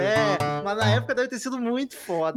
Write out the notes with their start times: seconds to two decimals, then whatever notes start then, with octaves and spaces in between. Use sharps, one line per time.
0.16 D3
0.40 D3
0.81 A2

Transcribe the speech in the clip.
É, mas na época deve ter sido muito foda.